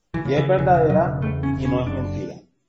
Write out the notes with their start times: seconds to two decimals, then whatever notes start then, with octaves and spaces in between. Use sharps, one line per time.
0.14 E3
0.25 C#3
0.37 E3
0.58 E1 E3
0.74 E3
0.89 C#3 F#3
1.21 E2 A3
1.43 C#4
1.53 E1
1.65 C#4
1.86 F#1 D4